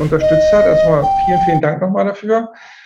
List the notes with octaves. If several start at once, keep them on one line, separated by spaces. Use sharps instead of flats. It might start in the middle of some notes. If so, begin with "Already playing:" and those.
D#5
G5